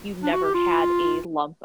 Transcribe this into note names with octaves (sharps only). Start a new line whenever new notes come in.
D4
F#4
G4
F4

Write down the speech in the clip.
you've never had a lump